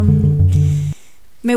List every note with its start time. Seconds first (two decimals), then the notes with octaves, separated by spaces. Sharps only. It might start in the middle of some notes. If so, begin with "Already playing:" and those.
Already playing: F#2
0.08 D3
0.23 D3
0.39 F#2
0.55 D3